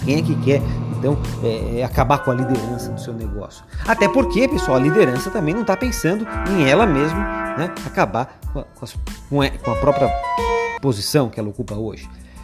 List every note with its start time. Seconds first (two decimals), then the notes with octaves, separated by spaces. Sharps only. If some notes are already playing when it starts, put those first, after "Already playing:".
0.01 A#2 D#3 E3 A#3
2.13 C5 C6 F#6
2.38 C4 D#4 F#4 C5 C#5 G5
2.80 G#2 B2 D#3
3.98 F4 A#5 C#6
4.53 F#4
5.53 A#4
6.25 G3 A3 E4
9.64 C#5
9.91 F5
10.24 B5
10.39 A#4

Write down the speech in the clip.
Quem é que quer então é, é acabar com a liderança do seu negócio? Até porque, pessoal, a liderança também não está pensando em ela mesmo né, acabar com a, com a própria posição que ela ocupa hoje.